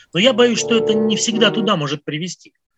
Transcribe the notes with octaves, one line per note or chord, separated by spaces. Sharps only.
B2
D2 A#2 A4
D#3 G3 F#4